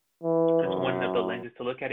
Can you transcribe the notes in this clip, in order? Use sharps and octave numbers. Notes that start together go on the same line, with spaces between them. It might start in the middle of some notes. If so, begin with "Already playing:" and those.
E3
F#2